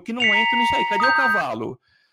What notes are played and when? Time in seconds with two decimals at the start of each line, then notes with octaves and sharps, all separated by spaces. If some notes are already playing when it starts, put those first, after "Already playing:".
0.20 B6 C#7 F7
0.33 A#5
1.00 D#6 G6